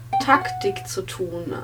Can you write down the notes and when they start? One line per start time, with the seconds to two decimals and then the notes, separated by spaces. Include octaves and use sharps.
0.13 G5
0.20 C#4
0.27 D4
0.34 F#4
0.41 F#5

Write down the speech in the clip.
Taktik zu tun.